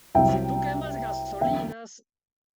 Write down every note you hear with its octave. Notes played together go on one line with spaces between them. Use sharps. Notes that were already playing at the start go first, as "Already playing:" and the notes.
C2 C3 F#3 E5 G5
E2 D3 F#3 E5 G5